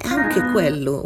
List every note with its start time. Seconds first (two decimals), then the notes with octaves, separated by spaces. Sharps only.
0.11 F4
0.17 D#4
0.24 G#3
0.30 B3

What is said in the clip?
anche quello